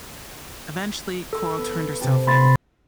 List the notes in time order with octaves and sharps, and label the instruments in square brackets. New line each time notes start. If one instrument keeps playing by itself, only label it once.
[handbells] A4
[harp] B3
C3 G4 A4
[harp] F5 [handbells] B5 C6 A6